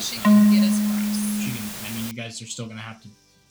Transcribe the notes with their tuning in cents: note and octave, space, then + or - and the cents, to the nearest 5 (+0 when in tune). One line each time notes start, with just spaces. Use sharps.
G#3 +10